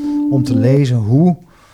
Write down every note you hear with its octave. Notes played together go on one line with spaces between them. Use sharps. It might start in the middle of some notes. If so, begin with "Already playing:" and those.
Already playing: D4
C4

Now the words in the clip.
om te lezen hoe